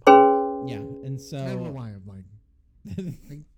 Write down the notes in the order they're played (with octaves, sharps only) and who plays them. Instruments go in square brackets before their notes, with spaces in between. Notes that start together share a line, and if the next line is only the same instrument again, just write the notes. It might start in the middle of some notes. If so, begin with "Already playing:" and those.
[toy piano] C#4 G#4 B4 C#5 C6